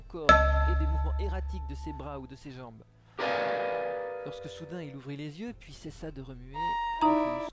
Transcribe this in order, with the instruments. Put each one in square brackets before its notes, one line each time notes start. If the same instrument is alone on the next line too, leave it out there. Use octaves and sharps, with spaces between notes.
[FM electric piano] C#2 A5 [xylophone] D#5 E6
[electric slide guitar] G4 A#4 B4 D5 D#5 F5
[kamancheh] A#5
[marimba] D#4 A#5 [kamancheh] E4 D5